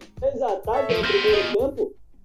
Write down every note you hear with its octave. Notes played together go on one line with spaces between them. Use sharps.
A4 C#5 E5
F3
B3 C5 F6 G6 A#6
B3 F4 D#5